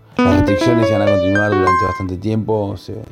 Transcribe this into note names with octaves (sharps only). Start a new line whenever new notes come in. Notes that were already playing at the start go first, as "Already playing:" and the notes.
B3
D4
C5
E4
C#5
D5
G6
F#4
C6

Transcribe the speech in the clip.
las restricciones iban a continuar durante bastante tiempo, se,